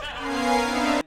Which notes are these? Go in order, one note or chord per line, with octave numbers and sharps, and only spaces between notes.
B3 C#4 A#4 F5 G#5 C7
B3 C4 D4 D#4 E5 F5